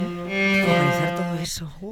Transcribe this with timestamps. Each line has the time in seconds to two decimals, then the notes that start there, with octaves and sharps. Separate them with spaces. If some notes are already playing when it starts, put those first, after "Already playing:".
Already playing: F3
0.28 G3
0.66 F3